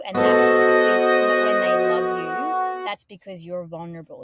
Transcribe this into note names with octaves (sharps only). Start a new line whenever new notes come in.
B3 F#4 A4 C5 D#5